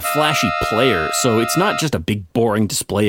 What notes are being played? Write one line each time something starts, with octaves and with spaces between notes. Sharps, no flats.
D#5 F5 E6